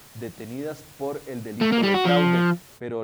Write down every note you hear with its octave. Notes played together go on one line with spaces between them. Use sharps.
A3
A#3
G3
F#4
F3